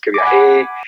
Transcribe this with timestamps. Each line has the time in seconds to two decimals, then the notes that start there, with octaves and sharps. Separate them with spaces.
0.14 D6
0.18 G#5
0.22 B5
0.26 F#5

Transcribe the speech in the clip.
que viajé